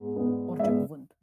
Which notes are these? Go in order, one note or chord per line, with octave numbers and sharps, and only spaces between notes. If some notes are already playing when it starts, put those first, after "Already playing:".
Already playing: G#2 G#3 B3
G#2 G#3 B3
G#2 G#3 B3 E5